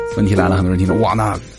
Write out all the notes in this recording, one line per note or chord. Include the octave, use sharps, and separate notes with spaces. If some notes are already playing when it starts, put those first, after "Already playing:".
Already playing: A#4
C3 G3 D4
A#2 G3 A#4